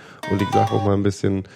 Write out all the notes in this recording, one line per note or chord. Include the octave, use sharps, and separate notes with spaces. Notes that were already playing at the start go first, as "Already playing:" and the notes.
D#4
B4
G4
C#5